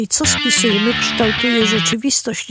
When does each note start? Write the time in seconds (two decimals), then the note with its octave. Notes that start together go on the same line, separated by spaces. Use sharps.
0.25 F2
0.38 D4
0.58 F#3
0.71 F3
0.91 D2
1.23 C#2
1.39 A#3
1.62 F#3
1.76 E3